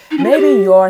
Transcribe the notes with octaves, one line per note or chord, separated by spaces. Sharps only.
D#4
C#4
F4
C#5
G4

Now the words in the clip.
maybe your